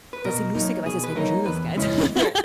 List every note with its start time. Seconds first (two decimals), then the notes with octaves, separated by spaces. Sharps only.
0.13 B4
0.25 B2 A#4
0.55 F#3 A#3 D#4
0.86 B2 G#4
1.04 B4
1.15 F#3 A#3 D#4 A#4
1.46 E2 B4
1.76 C#3 G#3 C#4 E4